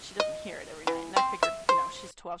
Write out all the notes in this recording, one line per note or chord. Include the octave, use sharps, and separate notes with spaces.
D#5
E3
C4
E5
C5